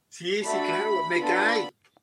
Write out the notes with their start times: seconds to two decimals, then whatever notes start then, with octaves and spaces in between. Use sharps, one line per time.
0.44 A3 D4 F#4 A4 B5
1.20 B3 D4 F4 A4 B5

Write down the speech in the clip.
Sí, sí, claro, me cae.